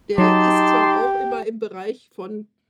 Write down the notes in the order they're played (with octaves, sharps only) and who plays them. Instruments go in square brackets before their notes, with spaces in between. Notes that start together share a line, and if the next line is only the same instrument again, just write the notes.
[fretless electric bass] F#3 [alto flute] D#4 [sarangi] G4 [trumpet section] A5 C6 D6